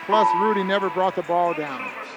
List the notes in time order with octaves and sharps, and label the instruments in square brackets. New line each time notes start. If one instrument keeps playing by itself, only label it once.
[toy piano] F4 A5 B5